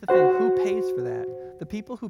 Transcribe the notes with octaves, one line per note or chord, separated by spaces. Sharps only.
F#4 C5 F#5